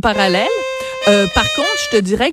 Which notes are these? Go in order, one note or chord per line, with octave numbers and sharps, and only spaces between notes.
C5
D#5
D#5
D5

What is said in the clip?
parallèle. Euh, par contre, je te dirais